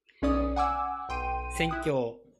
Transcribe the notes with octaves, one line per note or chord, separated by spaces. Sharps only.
B1 C#4 D5 D#6
F#5 G#5 D6 E6
B1 G5 C6 D#7
E4 D#6 F#6